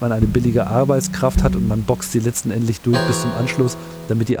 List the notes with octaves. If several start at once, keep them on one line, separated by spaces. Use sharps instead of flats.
D#3 F#3
F#3
E2 F#4 C5 C#5 G5 A#5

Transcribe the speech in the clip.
man eine billige Arbeitskraft hat und man boxt sie letztendlich durch bis zum Anschluss, damit die